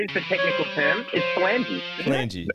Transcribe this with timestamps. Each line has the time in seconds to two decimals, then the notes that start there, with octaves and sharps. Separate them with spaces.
0.09 C#3
0.23 E3
0.37 F3 C#5
0.50 G3 C5
0.83 C#5
1.17 F3 C5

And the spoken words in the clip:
is the technical term? It's phalanges. Phalange.